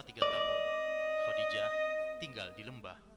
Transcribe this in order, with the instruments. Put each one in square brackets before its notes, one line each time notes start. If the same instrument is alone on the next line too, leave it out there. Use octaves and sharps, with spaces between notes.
[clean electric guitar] D5 [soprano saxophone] D#5